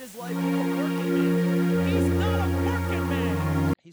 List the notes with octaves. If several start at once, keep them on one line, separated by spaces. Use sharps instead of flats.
F3 C#4 A#4
F2 F3 C#4 A#4
F2 D#3 C#4 F4 A#4